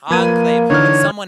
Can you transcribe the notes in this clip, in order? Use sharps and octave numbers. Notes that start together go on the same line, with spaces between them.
F3 A#3 B4 G#6 D#7
D3 E3 D#4 C#5 F6